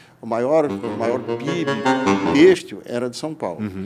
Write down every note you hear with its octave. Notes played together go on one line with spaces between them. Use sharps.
G2
A#2
G#2
G#2
A#2
A#2
C#3
C#3
C3
G2
E2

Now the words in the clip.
O maior, maior PIB têxtil era de São Paulo.